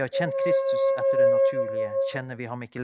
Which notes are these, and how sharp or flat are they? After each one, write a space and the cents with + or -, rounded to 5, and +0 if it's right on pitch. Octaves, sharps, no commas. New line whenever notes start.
C#5 -45